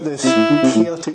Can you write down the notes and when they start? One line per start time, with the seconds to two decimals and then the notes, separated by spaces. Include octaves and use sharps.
0.24 C3 E4
0.36 A2
0.50 D3
0.63 C3
0.76 A2